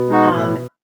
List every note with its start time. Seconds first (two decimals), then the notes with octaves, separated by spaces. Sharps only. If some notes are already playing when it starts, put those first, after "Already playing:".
Already playing: B2 B3
0.09 G#3 D#4 F#4
0.35 A2